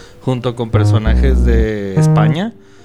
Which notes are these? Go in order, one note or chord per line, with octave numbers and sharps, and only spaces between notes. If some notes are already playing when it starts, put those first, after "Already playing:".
G#2
B1
D#3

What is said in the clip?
junto con personajes de España.